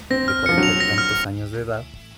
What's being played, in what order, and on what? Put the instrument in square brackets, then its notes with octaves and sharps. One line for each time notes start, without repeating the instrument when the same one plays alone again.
[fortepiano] C4 [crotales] A#6
[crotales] F6
[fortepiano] F3 [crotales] C#7
[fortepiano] F#3
[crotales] F7
A#6
F6